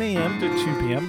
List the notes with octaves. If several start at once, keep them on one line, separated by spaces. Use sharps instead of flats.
G#2
F3
F3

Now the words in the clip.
a.m. to 2 p.m.